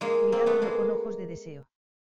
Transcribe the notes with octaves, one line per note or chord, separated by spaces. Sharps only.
G#3 A#3
A#3 C4
A3 B3
G#3 A#3